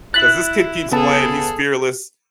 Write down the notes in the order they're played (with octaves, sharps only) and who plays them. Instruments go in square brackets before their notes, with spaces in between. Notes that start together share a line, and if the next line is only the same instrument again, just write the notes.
[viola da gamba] E4 [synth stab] F#6 [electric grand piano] A6 B6
[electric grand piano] C#3 B3 A5 [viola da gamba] G#4 A4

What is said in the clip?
because this kid keeps playing. He's fearless.